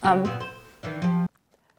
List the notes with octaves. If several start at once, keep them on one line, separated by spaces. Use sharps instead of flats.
C#3 F#4 G4
A#2 B3 C4
C5
D#3 E3 D4
F3 G4